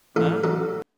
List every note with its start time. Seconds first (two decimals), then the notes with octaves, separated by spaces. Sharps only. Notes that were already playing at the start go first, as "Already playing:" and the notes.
0.16 A1 A4
0.44 F#3 A4